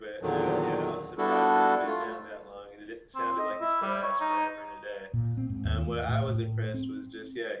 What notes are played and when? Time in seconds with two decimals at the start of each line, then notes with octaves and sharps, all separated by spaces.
0.22 E2 A#2 D3 D#3 F#3
1.18 G3 B3 D4 E4 F#4 A4
1.86 A3 F4
3.15 C4
3.39 D#5
3.61 E4
3.82 G3
4.03 C#5
4.20 D#4
5.14 A#2
5.37 C4
5.50 G#2
5.64 D#2
5.87 A3
6.09 A2
6.28 A2
6.74 C4